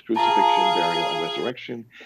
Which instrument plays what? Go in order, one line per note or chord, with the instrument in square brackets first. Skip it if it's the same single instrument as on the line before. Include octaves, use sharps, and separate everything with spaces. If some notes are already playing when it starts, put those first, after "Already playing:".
[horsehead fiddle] F4 F5 [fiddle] G#4 [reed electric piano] A5 A#5